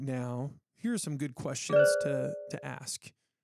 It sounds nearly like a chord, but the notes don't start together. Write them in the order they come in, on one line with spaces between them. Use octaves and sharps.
G#4 D5 B4 C5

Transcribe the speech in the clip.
now. Here are some good questions to to ask.